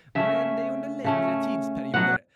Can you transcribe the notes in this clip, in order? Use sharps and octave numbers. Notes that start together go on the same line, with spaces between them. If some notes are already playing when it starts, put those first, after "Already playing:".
C#3 A3 C#4 E5
C#3 A3 C#4
B2 F#3 B3 F#5